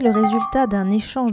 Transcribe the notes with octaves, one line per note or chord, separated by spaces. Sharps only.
F#5
D#6
G5
C#6
D6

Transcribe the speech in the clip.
le résultat d'un échange